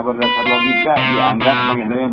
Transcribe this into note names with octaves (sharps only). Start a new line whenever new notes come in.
B4
F4
C3
B2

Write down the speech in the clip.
berdasar logika dianggap pengendaranya